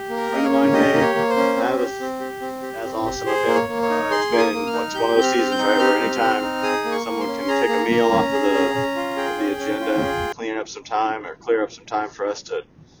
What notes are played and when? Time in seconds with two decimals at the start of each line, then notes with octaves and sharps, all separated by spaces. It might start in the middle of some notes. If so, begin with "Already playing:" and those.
Already playing: G4
0.09 A#3
0.16 A#4
0.31 A#3 D#5
0.44 C#5
0.52 C#4
0.73 G4 D#5
0.94 A#3
1.00 C#5
1.15 A#3
1.30 C5
1.37 C#4
1.57 C4
1.78 G4
2.00 C4
2.20 G4
2.41 C4
2.62 G4
2.84 C4
3.05 G4
3.26 G#4 C5
3.47 A#3
3.55 C#5
3.69 A#3
3.82 C#5
3.90 D#4
4.10 G#4 C6
4.32 A#3
4.38 D#6
4.53 A#3
4.67 F6
4.73 D#4
4.94 G4 G6
5.16 C4
5.23 F6
5.37 C4
5.51 G6
5.59 D#4
5.79 G4 F6
6.00 C4
6.21 C4
6.43 D#4
6.63 G#4 D#6
6.85 A#3
6.91 C#6
7.06 A#3
7.20 C6
7.28 C#4
7.48 G#4 A#5
7.69 A#3
7.90 A#3
8.11 C#4
8.33 G#4
8.53 C#4
8.74 C#4
8.96 F4
9.17 G#4 G5
9.38 C#4
9.58 C#4
9.81 F4
10.02 G#4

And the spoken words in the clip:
a friend of mine made. That was that was awesome of him. Uh, it's been what's one of those seasons, right, where anytime someone can take a meal off of the the agenda, clean up some time or clear up some time for us to